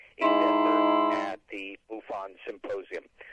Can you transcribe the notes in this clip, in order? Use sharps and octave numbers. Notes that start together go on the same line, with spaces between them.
G#2 D#4 E4 C6